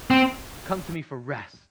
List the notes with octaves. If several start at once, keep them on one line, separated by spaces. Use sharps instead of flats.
C4